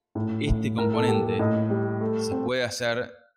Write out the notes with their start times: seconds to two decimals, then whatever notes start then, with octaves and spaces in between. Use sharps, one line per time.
0.15 A2
0.47 A2
0.78 A2 A#4
0.93 A4
1.08 A#3 G4
1.24 A4
1.39 A2 D#5
1.70 G3
2.01 A3
2.31 C4